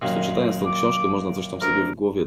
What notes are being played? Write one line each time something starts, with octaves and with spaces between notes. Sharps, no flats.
F#2 A#2 D#3
D6
D2 A#4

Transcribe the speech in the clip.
prostu czytając tą książkę, można coś tam sobie w głowie